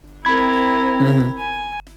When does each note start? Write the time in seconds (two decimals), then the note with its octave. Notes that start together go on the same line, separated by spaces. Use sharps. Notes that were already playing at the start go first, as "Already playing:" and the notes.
0.25 C4 E4 A#4 B5 G#6
1.37 G#5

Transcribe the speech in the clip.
Uhum.